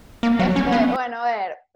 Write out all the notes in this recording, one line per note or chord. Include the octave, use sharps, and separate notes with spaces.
A#3
F#3
C#4
B3